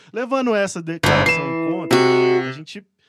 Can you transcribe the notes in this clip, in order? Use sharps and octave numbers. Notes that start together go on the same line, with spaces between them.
G1 G#2 D3 E4
E3 C7 E7
C3 G#3 F#4